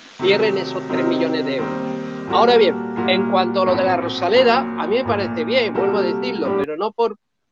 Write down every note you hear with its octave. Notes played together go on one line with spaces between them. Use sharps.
C3 D#3 F#3 A3
C3 D#3 F#3 C4 D#4
D#2 D#3 G3 C4
A#2 G3 A#3 F#4 A4
A#2 G3 A#3 F#4
A#1 A2 A3 C4 F#4
A#1 A#2 F#3
A#1 A#2 A3
C3 G3 A#3 F#4 A4
A2 G3 D4 G4